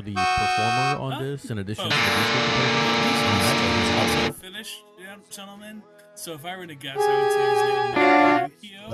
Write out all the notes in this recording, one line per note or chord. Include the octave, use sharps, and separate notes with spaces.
F#4 C#6 D#6 E6 G6
A#2 D3
G4 G#4 G#5
D4 F4 F#4 C#5 F5 F#5